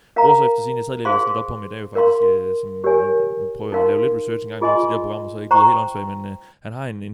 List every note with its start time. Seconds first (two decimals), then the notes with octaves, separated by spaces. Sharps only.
0.16 A#4 F5 A#5
1.05 G#4 C5 F5 C6
1.95 A#4 F5 C6
2.84 G4 A#4 C#5 G#5
3.72 D#4 A#4 F5 C6
4.61 F4 G#4 D#5 G#5 C6
5.51 C5 G5 A#5 C#6